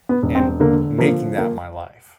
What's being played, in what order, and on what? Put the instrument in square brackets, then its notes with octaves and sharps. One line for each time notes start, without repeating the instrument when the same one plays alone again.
[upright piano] B3
E1
C4
D3 A#3
F3 A#3
A#3